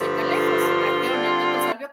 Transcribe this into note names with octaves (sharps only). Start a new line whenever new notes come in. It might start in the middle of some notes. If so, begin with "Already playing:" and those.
Already playing: G2 D3 F3 A3
F4
D3 G3 C4